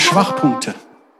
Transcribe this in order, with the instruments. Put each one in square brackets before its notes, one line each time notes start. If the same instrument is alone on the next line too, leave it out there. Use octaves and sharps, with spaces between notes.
[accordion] F4
A#3
C4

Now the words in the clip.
Schwachpunkte.